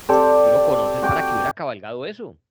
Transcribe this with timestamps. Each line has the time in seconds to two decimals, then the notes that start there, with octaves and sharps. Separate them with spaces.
0.09 C4 G4 A4 D5
1.02 F#4 G5 D6